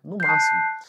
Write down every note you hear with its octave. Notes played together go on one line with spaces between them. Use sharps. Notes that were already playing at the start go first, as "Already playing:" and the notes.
A5 F#6 G6 C7